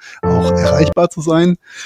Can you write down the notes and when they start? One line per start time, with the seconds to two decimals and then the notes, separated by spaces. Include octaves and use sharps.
0.23 F2 A4
0.44 C5
0.51 F2
0.65 D5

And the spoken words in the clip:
auch erreichbar zu sein.